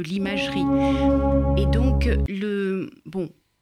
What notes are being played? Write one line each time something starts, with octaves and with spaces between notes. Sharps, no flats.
C#2 C#3 C#4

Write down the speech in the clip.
l'imagerie. Et donc, le, bon,